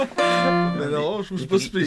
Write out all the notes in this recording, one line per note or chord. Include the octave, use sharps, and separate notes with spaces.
F3 F4 D5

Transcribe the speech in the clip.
Mais non, je trouve pas pire.